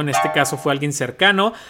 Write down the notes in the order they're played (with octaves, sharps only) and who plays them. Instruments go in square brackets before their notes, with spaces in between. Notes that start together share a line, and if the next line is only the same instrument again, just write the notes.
[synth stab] D#5 F5 G5 A5 C#6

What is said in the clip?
En este caso fue alguien cercano,